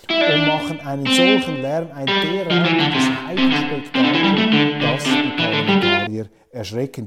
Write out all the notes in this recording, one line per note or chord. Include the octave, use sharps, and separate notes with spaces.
E4
D4
C4
G3
F3
E3
D3
C3
C3
D3
C3
D3
E3
G3
A3
D3
D3
C3
D3
E3
D3
G3
F4